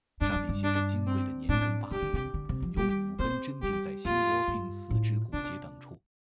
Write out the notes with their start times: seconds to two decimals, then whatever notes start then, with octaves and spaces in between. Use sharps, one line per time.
0.21 G2 D4
0.35 G2
0.49 G2
0.64 D4
1.07 C4
1.49 A2 D4
1.91 C3 G4
2.02 D3
2.13 C3
2.34 D3
2.49 C3
2.62 F3
2.77 G3 G4
3.19 C4 C5
3.62 G3 G4
4.05 F2 F4
4.48 G2
4.90 A2
5.33 C3 D4